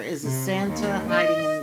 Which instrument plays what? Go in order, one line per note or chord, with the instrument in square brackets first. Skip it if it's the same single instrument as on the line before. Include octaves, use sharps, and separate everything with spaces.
[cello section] C3
D#2
D#5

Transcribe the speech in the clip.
is a Santa hiding in the